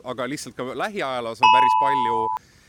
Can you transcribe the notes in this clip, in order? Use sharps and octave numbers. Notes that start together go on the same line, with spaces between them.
A5 B5